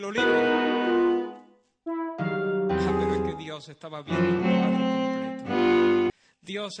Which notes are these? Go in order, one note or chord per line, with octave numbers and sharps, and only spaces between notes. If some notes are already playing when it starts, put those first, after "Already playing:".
G#3 B3 D#4 E4 F#4 A#4 B4 F#6
F4
E4
D#3 F#3 G3 F5
E2 C4 B4 G5
G#4
F#2 E3 F3
F#3 A3 C4
C4
G2 B3 F4